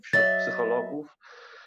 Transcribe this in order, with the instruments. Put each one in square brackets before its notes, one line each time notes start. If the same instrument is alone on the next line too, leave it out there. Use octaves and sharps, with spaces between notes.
[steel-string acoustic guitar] F#3 D#5 E5 [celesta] A6